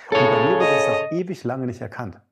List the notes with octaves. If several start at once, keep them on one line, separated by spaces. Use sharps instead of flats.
C#3 A4 C#5
D#5